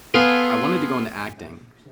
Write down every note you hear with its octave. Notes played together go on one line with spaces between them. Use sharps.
B3 F4 G#4 A4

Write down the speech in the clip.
I wanted to go into acting.